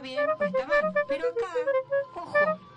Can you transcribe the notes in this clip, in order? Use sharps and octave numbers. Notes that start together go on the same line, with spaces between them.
D5
D#5
D5
C5
D5
D#5
D5
C#5
B4
A#4
B4
C#5
C5
C#5
D5
D#5